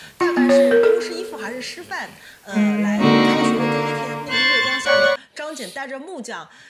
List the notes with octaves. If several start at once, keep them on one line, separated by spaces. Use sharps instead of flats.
F4
B3
C#5
A#4
A4
G#3
D3 A#3 C4 D#4 F#4 A#4
D3 A#3
C5 C#6 F#6 A6
C#5 D5 F#5 B5 C#6